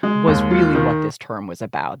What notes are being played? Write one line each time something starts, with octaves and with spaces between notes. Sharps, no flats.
G#3
D#2
F4
D#3